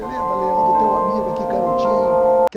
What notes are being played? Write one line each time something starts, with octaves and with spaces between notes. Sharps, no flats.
D3 C5
D3
D4
A3
D#3 C5
D#3
D4
A#3
C3
C4 C5
A3 A#4
F3
D3